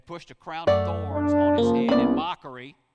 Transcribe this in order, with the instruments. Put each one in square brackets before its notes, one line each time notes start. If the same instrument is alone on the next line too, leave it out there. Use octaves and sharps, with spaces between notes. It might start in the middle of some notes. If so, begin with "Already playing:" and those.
[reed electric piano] F#2 [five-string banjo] A3 D5 F#5
[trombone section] D4
[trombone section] C#3 F3 [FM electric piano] A#3
[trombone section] C2 [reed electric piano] B3 C#4 [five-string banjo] D5 B5